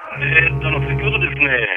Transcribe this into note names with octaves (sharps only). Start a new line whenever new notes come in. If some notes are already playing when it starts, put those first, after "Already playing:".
C2 C#3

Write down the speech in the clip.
えーっとあの先ほどですね、